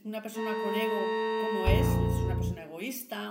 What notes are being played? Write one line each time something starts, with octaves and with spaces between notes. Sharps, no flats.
A3 A#5
A#1 F2